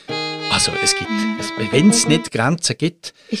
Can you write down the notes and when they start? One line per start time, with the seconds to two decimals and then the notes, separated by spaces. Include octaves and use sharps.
0.09 D#3 G#4
0.42 G#4
0.75 G4
1.07 E4
1.40 G#3 E4
1.57 G#3
1.73 A3
1.90 A#3
2.06 A#3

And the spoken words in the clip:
also es gibt, ja. wenn es nicht Grenzen gibt,